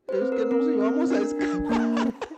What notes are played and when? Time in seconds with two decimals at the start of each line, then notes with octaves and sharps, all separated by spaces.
0.09 C5
0.12 B4
0.22 C4
0.32 A#4
0.51 C4 A#4
0.81 C4
1.10 D4 A#4
1.39 D4
1.69 A#3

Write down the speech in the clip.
Es que nos íbamos a escapar.